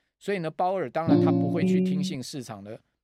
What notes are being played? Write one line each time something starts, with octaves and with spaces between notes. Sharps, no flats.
A#2 F3 C#4 D4 F4
F#3